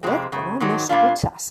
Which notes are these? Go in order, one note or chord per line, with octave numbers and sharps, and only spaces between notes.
F2 C3 D#3 G#3 C4
F#2 C#3
G#2 D#3 F#3
A#2 G3 A#3 D4 F4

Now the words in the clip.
cuerpo, ¿no? no escuchas,